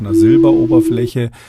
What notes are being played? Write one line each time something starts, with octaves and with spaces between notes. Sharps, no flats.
E4
E4
E4
F#4